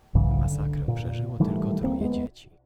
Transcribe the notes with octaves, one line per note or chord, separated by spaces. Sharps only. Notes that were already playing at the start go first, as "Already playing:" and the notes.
B1 G#2 C#3 E3
D3
A#2
D#3 E3 G3 A3
A#3 C4
G#3 B3